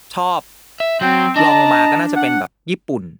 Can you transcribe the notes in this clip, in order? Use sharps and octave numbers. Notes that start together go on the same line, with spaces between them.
E5
F#3 C4 F#4
D4 D#5 A5 A#5
F#5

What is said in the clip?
ชอบลองลงมาก็น่าจะเป็นแบบญี่ปุ่น